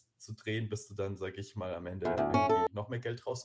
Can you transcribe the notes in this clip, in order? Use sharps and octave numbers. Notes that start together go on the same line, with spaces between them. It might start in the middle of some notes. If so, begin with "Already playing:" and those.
E2
D2
C#4
A4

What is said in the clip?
zu drehen, bis du dann, sag ich mal, am Ende irgendwie noch mehr Geld draus